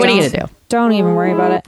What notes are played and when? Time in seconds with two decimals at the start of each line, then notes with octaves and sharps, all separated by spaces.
0.85 G#3
1.24 G#3 E4